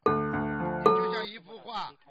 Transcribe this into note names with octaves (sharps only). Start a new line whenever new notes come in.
D2 A4
D2
F3
F#3 A4